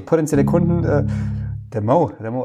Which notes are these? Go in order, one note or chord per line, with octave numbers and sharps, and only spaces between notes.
C#2 G#2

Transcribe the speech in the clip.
potenzielle Kunden, äh, Der Mo, der Mo.